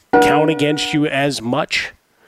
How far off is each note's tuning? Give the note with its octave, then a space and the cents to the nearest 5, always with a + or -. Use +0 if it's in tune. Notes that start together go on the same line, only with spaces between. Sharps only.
D4 +0 A#4 +45 F#5 +0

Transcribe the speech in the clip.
count against you as much?